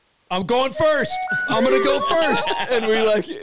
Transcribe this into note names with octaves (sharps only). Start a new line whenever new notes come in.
D#5
F#5
F#6
C5
G4
C#6
G#5
A#5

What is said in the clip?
"I'm going first. I'm gonna go first. and we like,